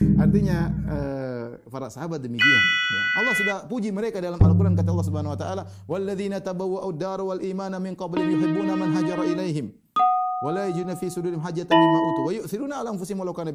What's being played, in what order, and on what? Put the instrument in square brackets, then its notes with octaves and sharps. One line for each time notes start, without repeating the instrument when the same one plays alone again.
[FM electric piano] B1 G2 C3 D#3 G3 G#3
[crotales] E6 F#6 B6 D#7 F#7
[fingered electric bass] G2 F3
[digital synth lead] D#4
[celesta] F#5 D#6
E4 E5 A5 B5 A#6 F#7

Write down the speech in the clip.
Artinya uh, para sahabat demikian. Ya. Allah sudah puji mereka dalam Al-Quran kata Allah Subhanahu Wa Taala, "Walladzina tabawwa'ud dar wal imana min qablihim yuhibbuna man hajara ilaihim." wala yajiduna fi sudurihim hajatan mimma utu wa yu'thiruna ala anfusihim walau kana.